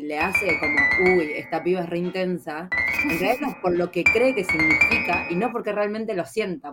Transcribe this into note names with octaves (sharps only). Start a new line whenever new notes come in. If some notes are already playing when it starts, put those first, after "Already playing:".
D#7
D7
C#7
C7
B6
C7
C#7
B6
C7
C#7
D#7
D7
D#7
D7
C#7
C7
C#7
D7
D#7
D#7